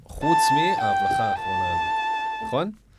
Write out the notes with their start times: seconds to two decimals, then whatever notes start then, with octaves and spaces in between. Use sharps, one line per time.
0.23 A5
0.81 G5
1.40 A5